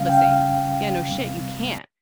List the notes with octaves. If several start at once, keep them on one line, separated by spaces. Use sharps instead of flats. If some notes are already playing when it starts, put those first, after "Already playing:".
Already playing: C#3 G3 C#4 F5
G5
F5
C3 G3 C4